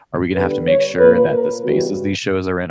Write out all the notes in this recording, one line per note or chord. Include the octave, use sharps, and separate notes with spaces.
D3 G3 B3 B4
C#5
A#2 A#3 B4
A#4
C#3 E3 G3 B3 F#4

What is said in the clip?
Are we going to have to make sure that the spaces these shows are in